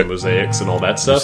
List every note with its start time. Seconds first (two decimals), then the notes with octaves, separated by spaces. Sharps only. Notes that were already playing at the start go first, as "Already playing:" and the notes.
0.21 A2 C3 D#3
0.41 D#3